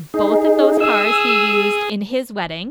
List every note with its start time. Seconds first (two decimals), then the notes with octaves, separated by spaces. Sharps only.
0.14 D#4 G#4
0.80 G#4 E6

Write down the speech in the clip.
Both of those cars he used in his wedding.